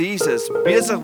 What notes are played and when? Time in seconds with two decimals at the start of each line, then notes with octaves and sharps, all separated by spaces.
0.20 G#4 A#4
0.36 G#4
0.50 G#4 A#4
0.65 F4 C5
0.81 A#3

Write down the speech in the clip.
Jesus besig